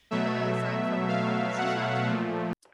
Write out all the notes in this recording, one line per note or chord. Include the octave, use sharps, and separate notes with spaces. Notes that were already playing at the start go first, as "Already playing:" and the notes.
B2 F#3 A3 E5
F5
F#5
A#2 F3 A3